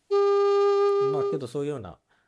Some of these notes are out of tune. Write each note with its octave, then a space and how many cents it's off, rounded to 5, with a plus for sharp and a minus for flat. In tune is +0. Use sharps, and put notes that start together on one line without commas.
G4 +45